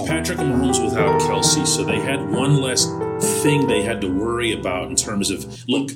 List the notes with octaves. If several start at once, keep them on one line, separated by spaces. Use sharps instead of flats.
E2 E4
F#4
E2
G4
D#3 A4
A#4
A4
D#3
G2 A#4
G2
E3
A4
G2 A4
A#4
C#2 B4
C#2
C3
C#2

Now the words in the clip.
it's Patrick and Mahomes without Kelce, so they had one less thing they had to worry about in terms of look.